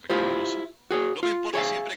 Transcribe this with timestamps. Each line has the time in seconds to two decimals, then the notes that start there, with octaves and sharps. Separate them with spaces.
0.10 E4 F4 G4 C5
0.91 F#4 G#4 C#5
1.23 F4
1.54 G#4 C#5 E5 F5